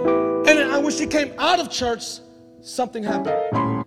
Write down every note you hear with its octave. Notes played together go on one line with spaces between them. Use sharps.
E4 G4 D6
G3 C#4 E4 G#5
A4 A#4 D#5 F5
D#1 A2 C#4 C#5 B5 C6